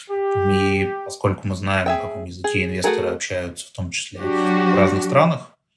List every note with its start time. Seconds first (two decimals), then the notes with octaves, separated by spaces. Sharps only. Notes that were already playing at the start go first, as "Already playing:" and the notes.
0.10 G4
1.86 G#4 E5 G5
2.44 G#4
2.84 A3 F#4 G#4 A#4
4.19 F#3 D4 F#4 G4